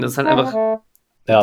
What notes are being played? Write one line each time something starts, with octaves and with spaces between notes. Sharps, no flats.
D#4
B3
C4
A3